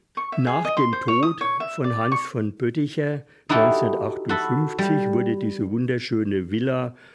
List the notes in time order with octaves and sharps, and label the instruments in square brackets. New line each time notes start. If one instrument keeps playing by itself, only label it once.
[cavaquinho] C#6
E5
G#4
D#5
C6
C5
C#5
D#6
C#5
E5
D5
C#6
[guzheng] D#4 E4 F#4 G4 A4
F#4 A4 B5
G3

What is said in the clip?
Nach dem Tod von Hans von Bötticher 1958 wurde diese wunderschöne Villa